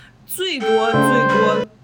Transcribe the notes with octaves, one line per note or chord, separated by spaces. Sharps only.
A4 G5
C#3 A3 D4 C5
G3 B4